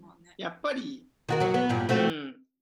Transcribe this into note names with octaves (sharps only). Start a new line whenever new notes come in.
D#3 F#4 A#4
F#3 F#4
B3
G2 A#2 G3
A3 C4 F#4